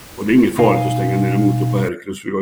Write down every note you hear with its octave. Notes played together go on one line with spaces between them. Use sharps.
B2 D#4 F5 G#5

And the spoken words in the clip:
Och det är inget farligt att stänga ner en motor på Hercules, för vi har